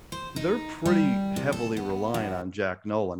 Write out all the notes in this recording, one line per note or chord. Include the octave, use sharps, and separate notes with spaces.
C5
D#4
G3
C3
A4
B3
F#2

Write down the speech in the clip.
they're pretty heavily relying on Jack Nolan.